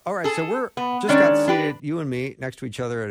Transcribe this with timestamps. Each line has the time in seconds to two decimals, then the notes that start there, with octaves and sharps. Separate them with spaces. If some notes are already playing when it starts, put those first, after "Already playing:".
0.24 G#4 A4
0.77 B3
1.09 D#3 G#3 C#4 D4 D5
1.48 D4 G4 B4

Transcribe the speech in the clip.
All right, so we're just got seated, you and me, next to each other at